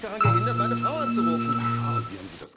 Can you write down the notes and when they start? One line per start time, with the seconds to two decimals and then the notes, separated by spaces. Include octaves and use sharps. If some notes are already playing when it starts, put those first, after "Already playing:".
0.21 A#2 E6